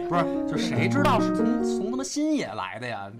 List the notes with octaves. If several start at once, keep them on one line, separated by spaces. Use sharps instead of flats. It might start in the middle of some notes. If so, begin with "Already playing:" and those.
Already playing: F4
C#4
D#4
A#3
A#2
F#3
D#4
A#3
F#4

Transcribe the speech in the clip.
不是，就谁知道是从从他妈新野来的呀？